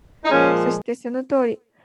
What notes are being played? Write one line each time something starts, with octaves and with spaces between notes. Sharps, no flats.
D#4
A#2 F3 G#3 C#4